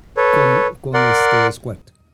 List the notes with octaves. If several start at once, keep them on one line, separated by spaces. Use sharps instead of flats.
A4 B4 C#5
A#4 D5 F#5 C6